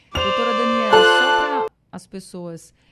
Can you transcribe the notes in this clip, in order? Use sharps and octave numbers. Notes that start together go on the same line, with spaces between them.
C5 D5 F7
F4 A4 F#6